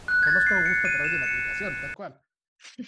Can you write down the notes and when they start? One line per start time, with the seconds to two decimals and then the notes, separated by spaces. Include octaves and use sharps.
0.08 F#6
0.23 G#6
0.27 A6
0.47 C7
0.66 C#7
0.85 D#7
1.04 E7
1.24 C#7